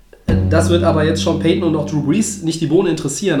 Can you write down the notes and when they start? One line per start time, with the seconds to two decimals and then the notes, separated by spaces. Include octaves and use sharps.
0.29 F#2 G3